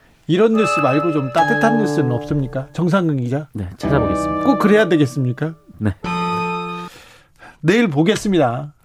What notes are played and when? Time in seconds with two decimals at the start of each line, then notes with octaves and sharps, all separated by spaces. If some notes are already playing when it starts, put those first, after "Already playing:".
0.55 G#4 D5 E6
1.38 D3 G#5
3.83 D2 C3 E3 G3 D#4 D5
6.04 F3 A4 D#6